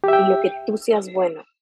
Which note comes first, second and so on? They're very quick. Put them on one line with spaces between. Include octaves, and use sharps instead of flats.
G4 E5 G5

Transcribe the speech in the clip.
en lo que tú seas bueno,